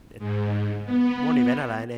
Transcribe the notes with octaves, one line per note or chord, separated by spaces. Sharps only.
G#2
B3